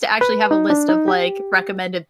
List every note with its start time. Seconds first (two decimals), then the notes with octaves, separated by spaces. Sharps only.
0.21 B4
0.51 D#4
0.70 D4
0.89 D#4
1.08 G4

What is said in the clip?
to actually have a list of like recommended